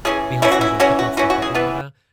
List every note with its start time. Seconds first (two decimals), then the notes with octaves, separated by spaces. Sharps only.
0.05 E3 C#4 G#4
0.42 E3 C#4 E4
0.52 F#4
0.61 E4
0.80 E3 C#4 F#4
0.99 F#4
1.17 E3 C#4 F#4
1.30 F#4
1.42 G#4
1.55 E3 B3 B4